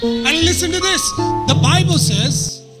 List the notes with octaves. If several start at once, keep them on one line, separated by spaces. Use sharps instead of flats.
A#3 A#4
F2 C#7
C#6 D#6
A2 D#4 F4 A5
G#2 D3 E3